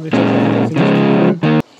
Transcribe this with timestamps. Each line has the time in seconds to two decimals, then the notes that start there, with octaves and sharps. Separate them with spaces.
0.13 A#2 G#3 C#4
0.76 C#3 F3 G#3
1.43 D#3 A#3